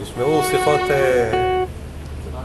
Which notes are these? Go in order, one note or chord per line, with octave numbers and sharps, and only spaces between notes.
F#4
F#4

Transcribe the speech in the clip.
ישמעו שיחות... אה,